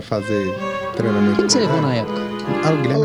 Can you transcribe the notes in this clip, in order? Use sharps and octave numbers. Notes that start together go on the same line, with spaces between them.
C5
G3 C#5
G#3 F4 F#4
D3 E3 G3 A4 B4 B5
G#3 F4 B4 D#5
G3 D4 F4 G#4